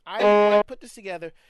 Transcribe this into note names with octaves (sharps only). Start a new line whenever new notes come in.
G#3